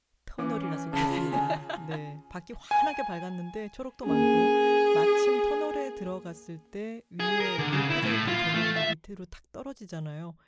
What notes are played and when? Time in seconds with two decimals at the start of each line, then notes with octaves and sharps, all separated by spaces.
0.38 E3 C#4 D6
0.93 C#3 A5
1.09 F4
1.32 G#5
2.71 G#5
4.06 A#3 C#4 G#4
7.20 G#4
7.40 A#4
7.58 D3
7.72 C#3
7.90 E4
8.03 A2
8.28 F4
8.54 A3
8.76 E5